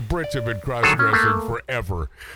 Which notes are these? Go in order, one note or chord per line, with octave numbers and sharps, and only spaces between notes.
D5
D3 D#3 F#3 G#4 A4 C#5
C#4
A3 A#3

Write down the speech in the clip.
Brits have been cross dressing forever.